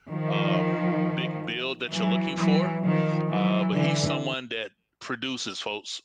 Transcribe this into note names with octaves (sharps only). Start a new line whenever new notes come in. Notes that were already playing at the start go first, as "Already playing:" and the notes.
D#3 F3
E3 F#3
E3 F#3
D#3 F3
E3 F#3
D3 E3